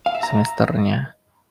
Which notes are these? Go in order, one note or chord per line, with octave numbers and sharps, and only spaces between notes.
F5
E5
A#5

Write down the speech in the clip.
semesternya.